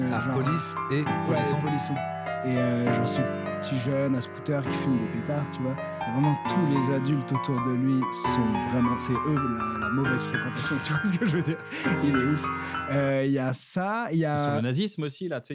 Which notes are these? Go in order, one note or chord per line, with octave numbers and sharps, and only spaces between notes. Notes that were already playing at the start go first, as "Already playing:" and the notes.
Already playing: G2 E3
D#6 F6
D6 E6
C6 D6
G2 E3 G5 A5
G5 A5
F#5 G#5
E5 F#5
D#5 F5
D5 E5
G2 D3 F3 D#5 F5
D5 E5
D#5
F#2 C#3 E3
D#5
G5 A5
G#5 A#5
A#2 F3 A5 B5
A#5 C6
B5 C#6
C6 D6
B5 C#6
E2 B2 A5 B5
G#5 A#5
D6
B5 C#6
C6 D6
D6 E6
D6 E6
E6
D#6 F6
G#2 D#3 F6 G6
F#6 G#6
F6 G6
F6 G6
F2 C3 D#3 F6 G6
E6 F#6
C#6 D#6
E6 F#6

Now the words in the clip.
euh, Ah, genre, police et Ouais, polisson. polisson. Et euh, genre ce petit jeune à scooter qui fume des pétards, tu vois. Et vraiment tous les adultes autour de lui sont vraiment, c'est eux la, la mauvaise fréquentation, tu vois ce que je veux dire Il est ouf. Euh, Il y a ça, il y sur a le nazisme aussi là tu sais